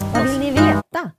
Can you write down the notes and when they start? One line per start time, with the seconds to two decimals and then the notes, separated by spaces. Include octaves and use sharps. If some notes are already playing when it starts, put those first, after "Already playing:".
Already playing: G2 D#3 G3
0.15 D#4
0.56 G2 E3 G#3 D#4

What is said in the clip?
Vad Vad- vill ni veta?